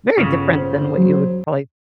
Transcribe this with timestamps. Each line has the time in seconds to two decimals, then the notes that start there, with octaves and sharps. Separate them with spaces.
0.17 G1 C#3
0.57 C5
0.97 F#3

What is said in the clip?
very different than what you would probably